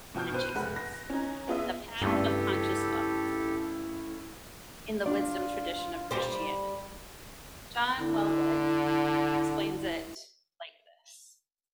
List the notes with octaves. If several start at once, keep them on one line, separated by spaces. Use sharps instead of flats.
B2 F3 G5 F6 G6
B4 C5 F#6
F1 G#3 F#5 B5
A#6
C#4 D#4
B3 F4 G#4 D#5 E5
G2 C#3 A3 E4 G4 A4
D4 F4 D5
G3 G4 C5
D3 E4